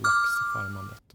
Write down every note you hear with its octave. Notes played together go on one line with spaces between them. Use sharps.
D6 F6